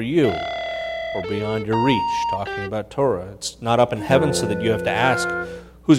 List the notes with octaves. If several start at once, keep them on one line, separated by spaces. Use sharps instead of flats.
E5 F5
A4
A#5
G4
D#4
F2 F3 A4 B4
F4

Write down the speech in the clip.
you or beyond your reach, talking about Torah. It's not up in heaven so that you have to ask, who's